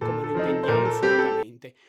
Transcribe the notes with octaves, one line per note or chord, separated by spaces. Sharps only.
A#2 A4
A4
F3 C4 D#4
A4
C5
A#2 A#4
A4
G3 C4 G4
A4